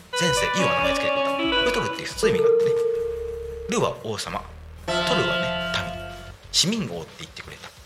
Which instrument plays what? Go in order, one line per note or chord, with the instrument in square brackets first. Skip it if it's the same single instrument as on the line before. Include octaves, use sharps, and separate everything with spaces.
[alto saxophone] B4
D5
C#4
D5
C#4
C#4
E4
B4
[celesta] A4 A#4
[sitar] F3 E5